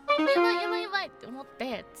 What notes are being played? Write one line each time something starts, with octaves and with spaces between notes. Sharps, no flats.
D5
D#4
C#5
F4